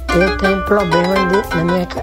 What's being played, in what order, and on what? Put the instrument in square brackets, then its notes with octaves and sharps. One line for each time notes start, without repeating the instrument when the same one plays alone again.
[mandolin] D4 F4 F5
G5
G#4 G#5
D4 G4 G5
G#4
B4 B5
B5
C4 C5 C6
B4 B5
C4 B4 B5
B4 B5